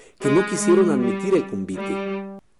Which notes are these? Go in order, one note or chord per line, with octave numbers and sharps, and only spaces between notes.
G#3
G#3
G3
G3